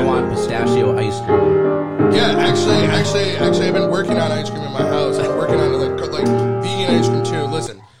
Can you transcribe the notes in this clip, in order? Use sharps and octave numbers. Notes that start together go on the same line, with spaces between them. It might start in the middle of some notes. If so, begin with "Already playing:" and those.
Already playing: F2 C3 F3 G#3 C5
A#4
G#4
A#2 G3 G4
G2 D#3 G3 G#4
D4
G2 D3 G#3 D#4
F4
G4
F4
G#2 D#3 G#3 D#5
D5
G2 D3 F3 G#3 D5
A#4
D5
A#2 G#3 D#5
G2 D3 G3 D#5
D#5
D5
C5
D5
F2 C3 G3 A#4
A#2 G3
A#2 G3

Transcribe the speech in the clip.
I want pistachio ice cream, Yeah, actually, actually, actually, I've been working on ice cream in my house. I've been working on like co- like vegan ice cream too. Listen,